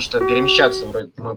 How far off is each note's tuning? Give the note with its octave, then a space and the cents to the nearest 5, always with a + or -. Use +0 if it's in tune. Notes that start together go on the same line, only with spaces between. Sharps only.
F#4 +40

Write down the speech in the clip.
что перемещаться мы